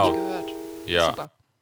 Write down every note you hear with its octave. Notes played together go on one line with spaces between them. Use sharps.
E4 G4 G#4 A#4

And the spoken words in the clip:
habe ich gehört. ja, Super.